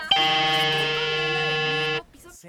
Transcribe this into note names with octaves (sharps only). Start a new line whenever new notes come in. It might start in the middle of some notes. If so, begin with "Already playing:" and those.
A#4 G5